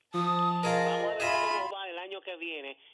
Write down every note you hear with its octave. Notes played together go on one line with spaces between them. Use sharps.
F3 A5 D#6
F4 G#4 A#4 D#5
F4 G#4 E5 G#5 B5